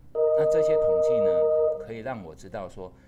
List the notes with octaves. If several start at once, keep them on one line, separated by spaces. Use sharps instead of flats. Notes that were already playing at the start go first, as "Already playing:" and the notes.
A#4 D#5